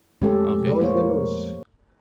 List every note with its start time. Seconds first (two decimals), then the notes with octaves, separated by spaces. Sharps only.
0.22 F2 G#3 A3 C#4 G4 A4
0.81 A#3 C5 C#5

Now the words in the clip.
Okay. Dos de los,